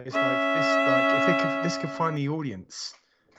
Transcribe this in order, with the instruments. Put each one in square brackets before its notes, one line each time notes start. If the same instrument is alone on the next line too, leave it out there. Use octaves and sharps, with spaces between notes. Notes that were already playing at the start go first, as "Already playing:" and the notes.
[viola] C#4 E5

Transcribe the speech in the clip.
It's like this. Like if they could, this could find the audience,